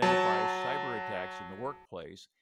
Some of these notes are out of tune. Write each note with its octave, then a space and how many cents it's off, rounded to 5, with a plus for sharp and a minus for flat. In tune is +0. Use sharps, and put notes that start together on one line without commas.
F#3 +0 A5 +5